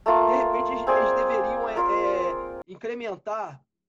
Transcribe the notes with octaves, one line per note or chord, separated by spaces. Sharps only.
A3 A#3 F4
C4 G#4 D5 G#5
F4 A#4